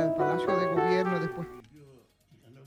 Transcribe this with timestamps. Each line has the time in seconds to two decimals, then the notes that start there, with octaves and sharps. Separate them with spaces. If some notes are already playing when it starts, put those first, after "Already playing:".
Already playing: D#4 E4
0.19 F#4 B4
0.47 G4 C#5
0.76 F#4 A4
1.05 G4